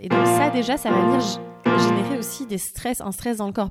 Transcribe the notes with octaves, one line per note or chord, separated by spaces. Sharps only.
A#2 F3 A#3 F4
A#2 F3 A#3 F4
A#2 F3 A#3 F4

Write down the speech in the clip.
Et donc, ça, déjà, ça va venir générer aussi des stress, un stress dans le corps.